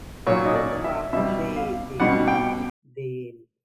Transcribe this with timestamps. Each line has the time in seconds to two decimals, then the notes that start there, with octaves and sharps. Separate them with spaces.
0.27 A#2 F#3 C#5
0.46 D#5
0.55 D5
0.84 E5
1.13 B2 G3 E5
1.56 F5
2.00 B2 G3 F#5
2.28 G5